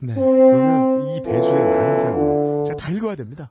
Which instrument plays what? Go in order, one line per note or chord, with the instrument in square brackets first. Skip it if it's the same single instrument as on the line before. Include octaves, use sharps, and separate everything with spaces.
[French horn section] C4
F#2 E3 B3 E4 F4 A4
D3